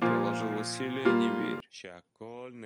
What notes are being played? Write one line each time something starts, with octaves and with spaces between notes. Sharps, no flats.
A#2 F3 A#3 F4
G3 A#3 F4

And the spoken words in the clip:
приложил усилия, не верь.